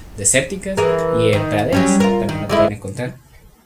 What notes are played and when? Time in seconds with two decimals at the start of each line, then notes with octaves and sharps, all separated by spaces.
0.77 E3 G#4 A#4
1.33 D#3
1.72 F#3 G3 C#4
2.00 F4 A#4
2.29 D#3
2.49 D3 G#3 E4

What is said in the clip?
desérticas y en praderas. También lo pueden encontrar.